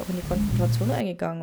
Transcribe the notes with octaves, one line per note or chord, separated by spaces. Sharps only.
D3
G#3
E3
A#2